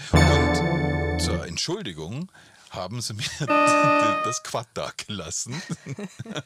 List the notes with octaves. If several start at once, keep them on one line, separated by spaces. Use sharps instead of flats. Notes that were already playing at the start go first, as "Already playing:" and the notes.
E2 D3 F3 A6 C#7
D4 D#5